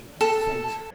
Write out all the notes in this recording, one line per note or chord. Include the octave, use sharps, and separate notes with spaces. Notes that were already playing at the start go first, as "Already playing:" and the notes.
A4